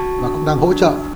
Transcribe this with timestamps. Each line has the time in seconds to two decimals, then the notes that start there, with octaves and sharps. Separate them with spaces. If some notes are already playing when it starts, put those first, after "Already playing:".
Already playing: F#4 A5 C#6
0.18 D4
0.45 F#4
0.71 D4
0.97 D4